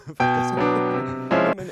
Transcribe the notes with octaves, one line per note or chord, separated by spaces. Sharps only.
B2 G5
F#3 B3 D4
C3
F3 G#3 C#4 E4